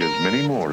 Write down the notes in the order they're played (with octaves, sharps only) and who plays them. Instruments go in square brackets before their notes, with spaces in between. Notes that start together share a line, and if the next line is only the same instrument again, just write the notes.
[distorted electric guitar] A#4